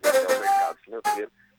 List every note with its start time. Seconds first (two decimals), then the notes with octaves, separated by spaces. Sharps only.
0.05 D5
0.13 C5
0.29 C5
0.44 G5
1.05 G#5